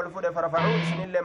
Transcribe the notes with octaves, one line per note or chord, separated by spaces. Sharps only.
F2 E3 E4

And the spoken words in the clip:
الفود فرفعوا إسن اللين